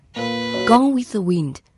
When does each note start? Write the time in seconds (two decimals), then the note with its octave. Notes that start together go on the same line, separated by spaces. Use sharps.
0.16 A#2 B4
0.54 F#3 C#4 F#4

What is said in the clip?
Gone with the wind，